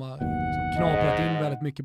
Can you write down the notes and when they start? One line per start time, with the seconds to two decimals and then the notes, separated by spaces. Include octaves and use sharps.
0.21 F#1 D#2 B2 F#5
0.76 G#2 D#5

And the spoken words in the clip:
har liksom, knaprat in väldigt mycket